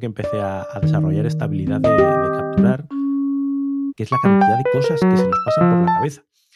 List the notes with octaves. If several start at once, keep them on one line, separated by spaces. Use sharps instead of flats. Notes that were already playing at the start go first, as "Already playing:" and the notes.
D5
D#3
C4
D#5
G4
G3
C#4
C#6
G3
G5
B4
A#4
F#3
B4
E6
D#5
F3
A5